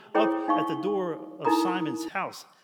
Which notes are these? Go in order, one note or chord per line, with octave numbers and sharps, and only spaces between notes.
E4 G#4 C5 C#5 G5 D#6
D#4 F5 C#6
D#4 E4 A#4 A#5 D#6